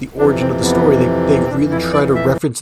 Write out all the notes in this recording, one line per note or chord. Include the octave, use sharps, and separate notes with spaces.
F2 C3 E3 D4
C4
B3
C4
F2 E3 D4
E4
D5
E5